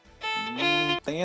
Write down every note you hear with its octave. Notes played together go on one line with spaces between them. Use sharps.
A4
F4